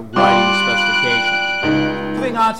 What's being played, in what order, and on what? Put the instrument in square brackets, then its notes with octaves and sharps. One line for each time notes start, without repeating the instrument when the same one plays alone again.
[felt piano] G3 D6 [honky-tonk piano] F4 C6 [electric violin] F#6 D7
[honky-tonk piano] C#2 D#4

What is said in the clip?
writing the specifications. Moving on